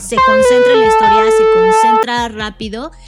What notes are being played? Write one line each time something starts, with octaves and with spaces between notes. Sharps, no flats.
C5
B4
A4
A4